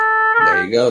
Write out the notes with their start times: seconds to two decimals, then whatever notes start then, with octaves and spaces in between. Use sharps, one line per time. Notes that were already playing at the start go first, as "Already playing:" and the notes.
Already playing: A4
0.34 A#4
0.40 A4
0.53 G4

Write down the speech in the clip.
There you go.